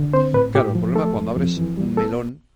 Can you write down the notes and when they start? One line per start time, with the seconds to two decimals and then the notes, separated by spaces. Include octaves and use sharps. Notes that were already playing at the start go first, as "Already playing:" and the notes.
Already playing: D3
0.13 C4 C5
0.34 A2 B4
0.54 A2 G4
0.75 F3
0.95 A3 A4
1.16 F2
1.36 F2
1.57 E3
1.77 G3
1.97 B3 A4